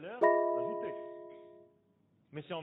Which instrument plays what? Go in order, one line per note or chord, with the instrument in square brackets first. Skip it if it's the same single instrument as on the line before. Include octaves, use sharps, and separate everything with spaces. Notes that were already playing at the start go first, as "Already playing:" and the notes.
[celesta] F4 G#4 D#5 E5 B5 A#6